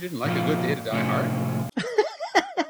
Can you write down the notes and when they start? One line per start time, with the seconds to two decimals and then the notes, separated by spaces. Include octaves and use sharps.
0.25 A#2 C#3 F3 F4
0.92 A2 C3 F3 C#4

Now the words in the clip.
didn't like a good day to die hard?